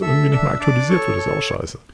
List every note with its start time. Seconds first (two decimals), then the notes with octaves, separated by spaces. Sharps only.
0.02 A4 E5 E6
0.31 D4 E5 E6
0.59 D4 D5 D6
0.89 A4 C#5 C#6
1.18 A4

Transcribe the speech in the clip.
irgendwie nicht mehr aktualisiert wird. Das ist ja auch scheiße.